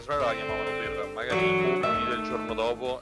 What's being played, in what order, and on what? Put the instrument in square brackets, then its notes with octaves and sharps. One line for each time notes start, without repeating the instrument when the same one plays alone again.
[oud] D3 [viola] C4
[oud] E3 D4 [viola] F#3
[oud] D#3 [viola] A3 [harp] E5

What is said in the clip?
sorella la chiamavano per magari i compiti del giorno dopo